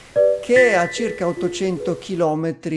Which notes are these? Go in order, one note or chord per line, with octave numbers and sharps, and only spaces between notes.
G4 B4 D5
F4 A6 B6
G#4 B4
F4
G#4 B4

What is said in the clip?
che è a circa 800 km